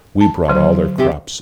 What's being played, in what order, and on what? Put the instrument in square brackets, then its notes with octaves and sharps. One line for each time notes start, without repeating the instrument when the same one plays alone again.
[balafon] A5
D3 F#3
[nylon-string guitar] C3 C4 G4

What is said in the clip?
we brought all their crops